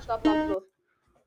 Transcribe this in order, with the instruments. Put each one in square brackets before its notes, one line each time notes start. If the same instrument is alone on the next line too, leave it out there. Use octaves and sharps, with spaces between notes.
[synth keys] D#4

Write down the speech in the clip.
Stadtlandfluss.